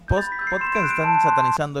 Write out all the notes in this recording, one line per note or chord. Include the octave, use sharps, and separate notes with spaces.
G6
B5 A6
B6
E6 G6
C7
C6 E7
D7
F#6
D7
A5
C6 F#6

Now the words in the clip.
Post Podcast están satanizando